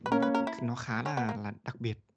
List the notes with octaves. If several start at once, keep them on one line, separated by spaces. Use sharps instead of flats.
B4
A#3 C#4 A#4
B4
A#4
E4
C#4
B3
A#3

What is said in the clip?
nó khá là là đặc biệt